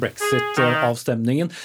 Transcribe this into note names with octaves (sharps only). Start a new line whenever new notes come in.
G#4
D#3